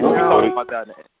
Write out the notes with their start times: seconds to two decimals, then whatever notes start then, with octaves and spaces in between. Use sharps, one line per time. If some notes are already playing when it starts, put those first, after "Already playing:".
0.03 A#3
0.09 G#4
0.15 F#4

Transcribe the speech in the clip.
we'll, be talking about that.